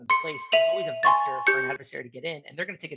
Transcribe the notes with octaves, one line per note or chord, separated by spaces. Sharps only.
C6 C#7
E5 D#7 F7 F#7
G#5 C6 C#6 A6
G4 G6 C#7